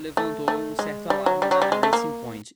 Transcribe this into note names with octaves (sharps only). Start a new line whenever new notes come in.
A3
A3
G#3
G3
F#3
G3
F#3
G3
G#3
A3
A#3